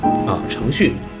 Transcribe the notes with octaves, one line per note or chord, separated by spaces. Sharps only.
A#2 G#3 D#4 G5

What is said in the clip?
啊、程序